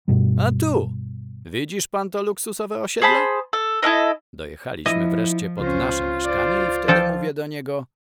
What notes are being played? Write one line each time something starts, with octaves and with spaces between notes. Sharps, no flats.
G2 B2 G3
G#4 C5 A5 B5
A4
E4 A4 A#4 D#5
F3 E4 D#5
C#2 C#4 F4 C5
C5 D5
F3 A4 G5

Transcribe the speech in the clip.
A tu. Widzisz pan to luksusowe osiedle? Dojechaliśmy wreszcie pod nasze mieszkanie i wtedy mówię do niego: